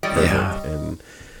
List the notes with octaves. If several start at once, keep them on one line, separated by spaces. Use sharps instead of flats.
G3 C#4 D5 D#5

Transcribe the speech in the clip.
Yeah. And